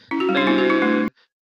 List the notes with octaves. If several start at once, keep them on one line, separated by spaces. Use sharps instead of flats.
C#4 E4
F#4
G3
D4
B3 E4
F#4
D4 E4
A3 D4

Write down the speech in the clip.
E,